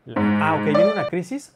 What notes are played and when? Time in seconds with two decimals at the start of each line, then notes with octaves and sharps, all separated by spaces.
0.16 G#2
0.74 D5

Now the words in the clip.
ah, ok, viene una crisis,